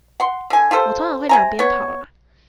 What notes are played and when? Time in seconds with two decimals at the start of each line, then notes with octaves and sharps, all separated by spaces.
0.20 F#5 C6
0.50 D3 G#5
0.71 F4 G4 A4 C5
1.29 C3 G#5 A#5
1.59 B3 C#5